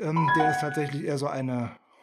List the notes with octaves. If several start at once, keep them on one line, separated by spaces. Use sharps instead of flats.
B5
G#6
F#5